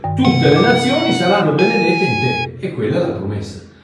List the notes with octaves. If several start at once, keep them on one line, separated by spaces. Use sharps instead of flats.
G2 D#3
C3 F#5
D6
G#5